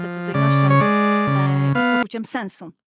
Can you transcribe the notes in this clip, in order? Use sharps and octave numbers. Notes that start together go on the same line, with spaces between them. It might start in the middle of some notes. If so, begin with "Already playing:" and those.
Already playing: F3
C#3 D5
C#5
G#3 D5
C#3
B3 F5